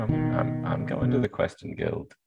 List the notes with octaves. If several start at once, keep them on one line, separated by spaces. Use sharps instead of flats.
B2 D#3
B2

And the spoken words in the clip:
I'm. I'm. I'm going to the Question Guild.